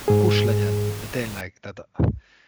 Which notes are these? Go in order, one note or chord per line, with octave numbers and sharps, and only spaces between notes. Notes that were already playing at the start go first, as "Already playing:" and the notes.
G#2 G#4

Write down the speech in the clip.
kus legyen, de tényleg, tehát